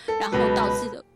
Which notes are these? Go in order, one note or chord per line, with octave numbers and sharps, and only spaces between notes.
A4
C#2 B2 F#3 B4
B4